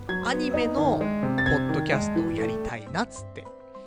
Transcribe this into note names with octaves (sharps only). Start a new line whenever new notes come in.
F#3 G#6
B3
D#4
D#3
G#3
C3
A6
C3 G#6
D#3
G#3
E3
A3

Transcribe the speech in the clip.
アニメの、ポッドキャストをやりたいなっ、つって。